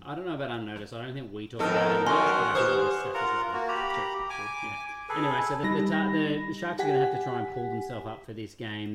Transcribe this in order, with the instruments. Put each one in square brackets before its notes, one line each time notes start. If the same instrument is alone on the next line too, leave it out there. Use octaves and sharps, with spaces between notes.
[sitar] F2 D#3 A4 [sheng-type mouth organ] B3 D#4 A#4
[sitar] F#2 D#3 [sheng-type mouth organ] F#5 F6 [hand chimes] G#5 C#6 [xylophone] C6
[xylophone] G4 B4 D#6 [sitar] C5
[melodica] F4 A#4 F#5 A#5
A#3 F#4
G4 A#5 B5
G#5 D6
G#4 A4 B4
[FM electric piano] G3 D#4 B5 A#6
G4 F#5 G#5 B6